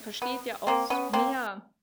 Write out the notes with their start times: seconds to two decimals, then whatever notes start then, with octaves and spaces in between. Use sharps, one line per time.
0.22 B3
0.67 A#3 C4
0.90 B3 C#4
1.13 A#3 C4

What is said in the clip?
versteht ja auch mehr,